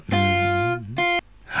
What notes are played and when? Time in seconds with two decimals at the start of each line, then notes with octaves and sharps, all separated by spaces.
0.13 F4
0.98 F4